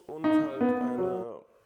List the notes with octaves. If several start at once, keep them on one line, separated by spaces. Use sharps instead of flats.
D#4
B3
F#3